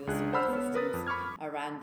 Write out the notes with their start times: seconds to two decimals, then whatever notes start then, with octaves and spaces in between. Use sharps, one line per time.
0.07 C#2 D4 G#4 F#6
0.33 C5 F#5 A5 B5 E6 F6
0.48 B3 C#5
0.74 A#4 B4 D#6 A6
0.94 F2
1.07 B5 C#6 D6 F6 G#6